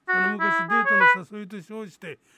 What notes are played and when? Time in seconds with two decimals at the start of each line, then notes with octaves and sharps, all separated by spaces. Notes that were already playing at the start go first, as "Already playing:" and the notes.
0.09 F#4
0.40 E4
0.70 G#4
0.85 C#5
1.00 B4